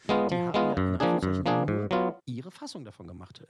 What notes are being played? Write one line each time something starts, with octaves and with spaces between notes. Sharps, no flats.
G#3 B3 F4
F3
G#3 B3 F4
F#2
F3 A#3 D4 G#4
F#2
F3 A#3 D4 G#4
G#2
F#3 B3 F4